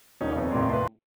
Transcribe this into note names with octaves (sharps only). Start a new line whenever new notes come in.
D#1 C#4 D#4
F2 B3
D#2 A2 C3 D5 C6
B4 E5 F5 A5 C6